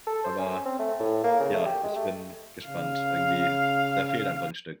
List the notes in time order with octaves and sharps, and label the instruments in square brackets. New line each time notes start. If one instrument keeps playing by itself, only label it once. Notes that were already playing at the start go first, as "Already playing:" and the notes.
[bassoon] A4
C5
C#4
C4
A3
A2
A#3
C#3
A3
G4
G#3
A3
[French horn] C#3 [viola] F5